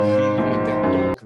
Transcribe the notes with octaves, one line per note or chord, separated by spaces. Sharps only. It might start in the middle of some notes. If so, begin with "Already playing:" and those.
Already playing: G#2 C5
A#1
F#2